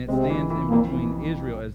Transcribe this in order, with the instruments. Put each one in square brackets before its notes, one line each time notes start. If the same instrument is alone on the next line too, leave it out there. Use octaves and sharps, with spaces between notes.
[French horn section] C3 C4 [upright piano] G#3
[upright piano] E3
E3
[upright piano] F2 [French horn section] A#2 A#3
[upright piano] E3